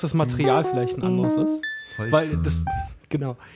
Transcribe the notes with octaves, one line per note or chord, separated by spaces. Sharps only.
B2
G4
F#4
F#3
D#4
A6
E2
G5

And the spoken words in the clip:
das Material vielleicht ein anderes ist. Holz. Weil das genau,